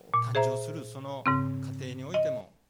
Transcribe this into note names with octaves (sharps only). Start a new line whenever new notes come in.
A#2
G#4 C5 E5 A#5
G#2 C#3 C4
D#5